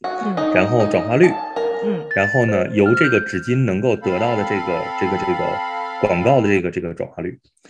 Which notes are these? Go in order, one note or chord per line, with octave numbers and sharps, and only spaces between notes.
F#4
D#4
D#4
A5
A#4
A6
C5
F6
G6
C4 A4 F5 B5